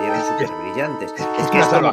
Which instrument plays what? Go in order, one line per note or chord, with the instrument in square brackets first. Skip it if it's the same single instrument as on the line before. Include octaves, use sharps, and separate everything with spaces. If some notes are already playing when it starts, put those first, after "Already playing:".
Already playing: [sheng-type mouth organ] D#4 A4
G5
A5
D#4 A4 B5
D#4 F#4 A4
C6
B5